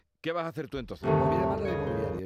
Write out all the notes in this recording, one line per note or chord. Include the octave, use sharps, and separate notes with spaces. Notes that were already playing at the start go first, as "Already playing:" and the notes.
G1 D#2 C3 D#3 A3
C#3 C#5 D#5
C5